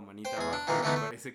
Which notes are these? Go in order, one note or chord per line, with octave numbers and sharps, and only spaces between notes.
C5 G5
E2 G#4
D4
A#2 D#3 E3 G#3 A#3
D3 E3 A3 B3 D#4
A3